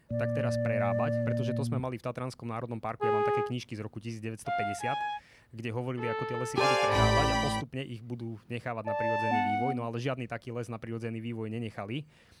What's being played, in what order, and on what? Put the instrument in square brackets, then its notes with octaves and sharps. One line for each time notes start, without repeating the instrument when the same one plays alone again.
[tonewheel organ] A#2 [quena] D5
[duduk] G#4
[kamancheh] F5
G#5
[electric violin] A4
[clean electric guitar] G4 A4 C5 [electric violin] D5 [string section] F5 G#5
[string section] A1 G5 B5
[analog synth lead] D5 [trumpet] A5
[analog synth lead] B3 [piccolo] F#5